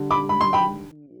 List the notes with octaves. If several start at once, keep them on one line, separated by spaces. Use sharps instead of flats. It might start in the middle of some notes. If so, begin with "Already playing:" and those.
Already playing: D3 G3
B5 D6
B5
C6
G5 B5